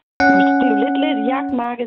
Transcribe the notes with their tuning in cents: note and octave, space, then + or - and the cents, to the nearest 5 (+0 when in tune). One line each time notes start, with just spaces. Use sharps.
C#4 +5 F#5 +0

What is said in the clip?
det er jo lidt lidt jagtmarked,